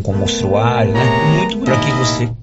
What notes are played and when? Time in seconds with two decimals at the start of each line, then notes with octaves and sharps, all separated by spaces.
0.10 A3 B3 A#4
0.95 C3 G#3 C#5 A#5
1.66 D#2 E4 D#5